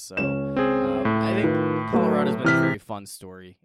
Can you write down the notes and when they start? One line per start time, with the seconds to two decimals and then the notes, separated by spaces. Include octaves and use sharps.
0.17 C#2 C#4 E7
0.56 C4 G#4
1.05 A2
1.43 D#3 F4 B4
1.93 F#3 A3 B4
2.44 C3 E3 F6 B6